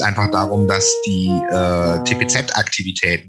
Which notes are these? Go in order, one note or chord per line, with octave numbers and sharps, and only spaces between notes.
D#4
A#4
F4
B2